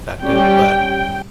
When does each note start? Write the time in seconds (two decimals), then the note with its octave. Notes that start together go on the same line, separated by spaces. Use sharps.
0.21 G3 C#4 G5